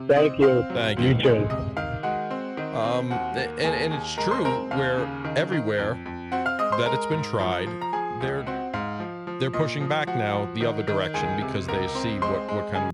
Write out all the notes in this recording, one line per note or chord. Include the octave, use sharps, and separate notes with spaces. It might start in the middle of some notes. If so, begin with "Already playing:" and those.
Already playing: C3
C4 D#5
C4 F5
F#3
C#2
G#3
C3 D#5
D#3 F5
G#3 F#4 F#5
C4
D#3
C4
D#2 F#4 F#5
A#3
D#2 G#4 G#5
D#2
G#3 A#4 A#5
C5 C6
C4 A#4 A#5
D#2 F5
C#3
D#3
D#3
F2
F2
C4 F#4 F#5
F5 F6
G#3 D#5 D#6
C5 C6
G#3 A#4 A#5
G#2
F3
F3
A#5
F3 G#4 G#5
C#2
C4 F#4 F#5
G#2 F5
F3
F3
A#2 D#5
F3
F3 F#4 F#5
F3
D#3
D#3
C#2 G#4 G#5
C3
C#2 A#4 A#5
C4
G#3 C5 C6
G#3
C#3 G#4 G#5